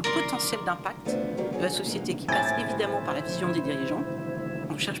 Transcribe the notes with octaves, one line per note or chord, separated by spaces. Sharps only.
A#4 D5 C6
F3 A3 B3 D4 E4 C5
G3 A#3 F#4 G4 A#4 G5
F#3 G#4 C#5
C3 F3
E3 G#3 A#3
A2 C3 E4 C5 G5 G#5 A6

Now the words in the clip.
le potentiel d'impact de la société qui passe évidemment par la vision des dirigeants. On cherche